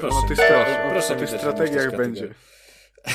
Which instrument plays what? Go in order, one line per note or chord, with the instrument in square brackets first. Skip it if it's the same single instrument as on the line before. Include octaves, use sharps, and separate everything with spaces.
[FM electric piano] G1 A#5
[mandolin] D4 C#5 F#5 [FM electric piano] A#4 E5